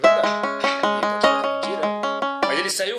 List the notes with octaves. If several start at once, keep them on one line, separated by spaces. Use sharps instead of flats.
G#3 E5
G#3
C#4
C#4
G#3
G#3
C#4 D#5
C#4
G#3
G#3
C#4
C#4
G3 D5